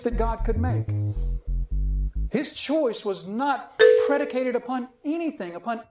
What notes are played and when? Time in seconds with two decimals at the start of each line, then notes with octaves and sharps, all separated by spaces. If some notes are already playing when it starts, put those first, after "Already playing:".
0.12 F1
0.39 D1
0.56 F2
0.69 A2
0.88 G#2
1.15 F1
1.47 F1
1.71 G1
2.15 G#1
3.80 A4 B4